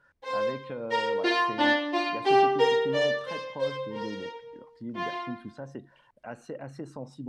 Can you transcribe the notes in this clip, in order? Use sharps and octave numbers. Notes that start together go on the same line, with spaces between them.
C5
A#4
F4
D4
F4
G4
A#4
D5
C5
C5
A#4
F4